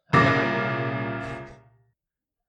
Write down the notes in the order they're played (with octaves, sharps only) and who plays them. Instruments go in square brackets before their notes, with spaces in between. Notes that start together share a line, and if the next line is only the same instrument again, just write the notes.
[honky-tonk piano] C2 A#2 C#3 D6 A#6